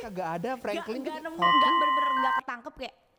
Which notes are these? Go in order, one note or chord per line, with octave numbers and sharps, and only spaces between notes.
C6 D6 A#6 B6 F#7
A#5 G6